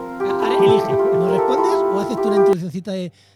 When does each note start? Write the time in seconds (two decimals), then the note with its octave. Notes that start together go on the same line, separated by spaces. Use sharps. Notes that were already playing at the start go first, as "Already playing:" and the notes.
Already playing: F3 C4 F4 A#4 C5
0.20 G4
0.29 F4
0.40 A3 E4
0.49 G4
0.59 G4
0.69 A4
0.79 G4
0.89 G4
0.99 F4
1.28 A#4
1.38 A4
1.48 G4
1.58 A3 E4 F4
2.17 G4
2.27 F4
2.37 G4